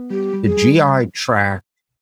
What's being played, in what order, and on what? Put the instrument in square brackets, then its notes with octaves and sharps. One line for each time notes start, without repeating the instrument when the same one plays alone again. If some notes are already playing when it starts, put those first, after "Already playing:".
Already playing: [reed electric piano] B3
[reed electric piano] G3 [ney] G4
[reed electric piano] G3
[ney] G#4
[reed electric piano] G3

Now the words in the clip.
the GI tract,